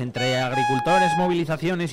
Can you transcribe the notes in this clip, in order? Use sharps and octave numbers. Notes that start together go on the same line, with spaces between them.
F#5
G#5
G#5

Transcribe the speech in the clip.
entre agricultores, movilizaciones